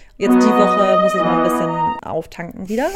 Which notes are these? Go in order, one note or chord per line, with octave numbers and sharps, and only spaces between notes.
F#3 B3 D#5
E3 B3
A#5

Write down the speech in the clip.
Jetzt die Woche muss ich mal ein bisschen auftanken wieder.